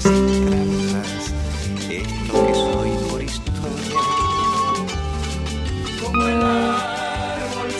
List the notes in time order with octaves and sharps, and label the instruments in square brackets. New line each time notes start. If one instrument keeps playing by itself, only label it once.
[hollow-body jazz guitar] G3
[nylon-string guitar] E3 G#3 C4 C#4 G4 A4
[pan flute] C#6
[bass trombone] A#3 [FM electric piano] D#6